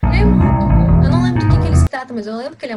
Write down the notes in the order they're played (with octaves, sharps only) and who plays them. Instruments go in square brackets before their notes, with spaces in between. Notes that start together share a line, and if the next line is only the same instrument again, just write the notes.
[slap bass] A#1
B1
C2
A1
E1
B2
G#2
F1
E2